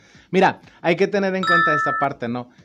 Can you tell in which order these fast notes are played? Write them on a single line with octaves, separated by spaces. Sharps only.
E6 A6 D#6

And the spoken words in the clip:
Mira, hay que tener en cuenta esta parte, ¿no?